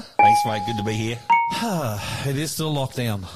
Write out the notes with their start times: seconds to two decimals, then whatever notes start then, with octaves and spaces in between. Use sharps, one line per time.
0.19 G#5
1.30 A#5 C#7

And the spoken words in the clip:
Thanks, mate. Good to be here. it is still locked down.